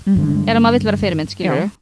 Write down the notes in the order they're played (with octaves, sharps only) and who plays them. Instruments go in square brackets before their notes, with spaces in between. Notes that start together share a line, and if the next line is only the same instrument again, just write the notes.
[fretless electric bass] G2 D3 G#3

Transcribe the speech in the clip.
Mm -hmm. Er að maður vill vera fyrirmynd.